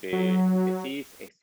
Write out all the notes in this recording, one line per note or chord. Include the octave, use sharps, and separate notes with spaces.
F#3